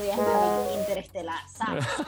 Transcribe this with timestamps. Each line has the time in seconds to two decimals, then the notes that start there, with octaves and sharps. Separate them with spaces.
0.17 G#3 B4
0.26 A#4
0.35 G#5
0.42 F#5
0.57 B4
0.65 C#5
0.74 D#5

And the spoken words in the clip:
días me vi interestelar, ¿sabes?